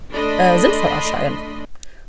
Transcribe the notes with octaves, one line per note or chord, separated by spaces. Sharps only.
A3 D4 A4 D#5 B5 C6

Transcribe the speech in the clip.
äh, sinnvoll erscheint.